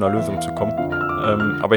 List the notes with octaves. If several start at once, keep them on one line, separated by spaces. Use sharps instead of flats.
F5
E2 E3 E5
F5
E5
F2 D3 F3 F5
F6
E6
D6
E6
D3 F3 F6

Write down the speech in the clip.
einer Lösung zu kommen. Ähm, aber